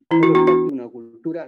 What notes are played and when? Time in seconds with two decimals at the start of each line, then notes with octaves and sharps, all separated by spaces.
0.11 E3 E4
0.23 F#4
0.35 B3 D4 F#4
0.47 F#4